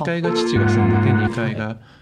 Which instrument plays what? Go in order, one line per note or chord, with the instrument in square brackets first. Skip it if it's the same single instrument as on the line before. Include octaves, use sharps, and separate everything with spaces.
[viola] A#3 F4 [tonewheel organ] A4
[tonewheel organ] G#2 F#5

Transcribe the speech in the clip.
1階が父が住んでて2階が